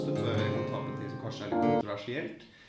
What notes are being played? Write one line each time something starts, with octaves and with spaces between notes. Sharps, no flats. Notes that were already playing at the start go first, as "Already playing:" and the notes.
Already playing: D3 F3 G#3 C4
G#2
B2
C3
A#3 D4 F4
D3